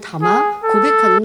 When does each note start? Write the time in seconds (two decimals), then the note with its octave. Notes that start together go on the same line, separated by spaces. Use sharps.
0.22 G#4
0.64 A4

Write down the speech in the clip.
담아 고백하는